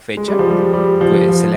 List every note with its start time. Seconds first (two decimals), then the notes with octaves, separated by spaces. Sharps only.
0.17 G#3
0.28 G3
0.39 F3
0.50 G3
0.73 G3
1.01 F3
1.28 F3